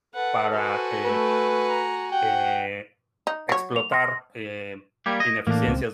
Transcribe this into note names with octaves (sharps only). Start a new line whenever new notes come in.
A4 B4 F#5
F#4 B4 C5 G#5
A3 A4 B4
A#5
F#5 G5
D#4
F#3 C#5
F7
C6 A#6
G3 A#3 G4 G#6
D#5
A2 E3 A#3 D4
C#2 C4